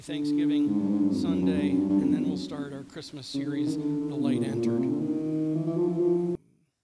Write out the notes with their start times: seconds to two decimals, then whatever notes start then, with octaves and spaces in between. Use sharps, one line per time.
0.08 D3
0.67 G#2
0.79 G2
0.90 G#2
1.01 G2
1.12 F2
1.26 F#2
1.42 F#2
1.56 G2
1.67 F#2
1.78 G2
1.89 G2
2.00 F2
2.12 E2
2.23 F#2
3.34 C#3
3.45 D3
3.56 D3
3.66 D#3
3.77 D3
4.00 D3
4.22 B2
4.33 A#2
4.45 A2
4.56 A#2
4.66 A#2
4.78 C3
4.89 D3
5.00 D#3
5.55 E3
5.66 E3
5.77 F3
5.88 E3
6.00 F3